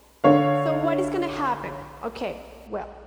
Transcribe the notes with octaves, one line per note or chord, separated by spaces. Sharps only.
D3 C#5 F5